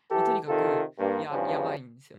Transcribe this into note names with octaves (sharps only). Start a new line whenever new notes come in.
E3 G4 A4
C3 D#3 F4 A4
G2 A#3
E2 G2 C#3 F3